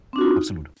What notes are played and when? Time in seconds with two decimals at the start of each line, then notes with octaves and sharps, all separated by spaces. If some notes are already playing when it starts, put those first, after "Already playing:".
0.13 C4
0.16 D4
0.18 F#4
0.21 F4
0.24 D#4